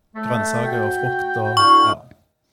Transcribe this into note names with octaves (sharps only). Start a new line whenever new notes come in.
A3
F#4 G5
D3 E4 F5 C#6